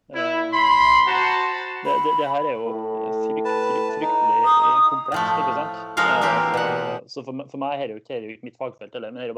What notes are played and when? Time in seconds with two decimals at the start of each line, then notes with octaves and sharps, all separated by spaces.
0.13 E4
0.53 B5 C6
1.07 F#4 C5 F#5 A5 A#5
1.85 B5
2.64 A2
3.45 B4 A5
4.01 D#4
4.45 D#6
5.12 A2 F3 A3
5.97 F3 G#3 A#4 C#5 F5
6.21 E3 A#3 C4 G4
6.54 B2 F#5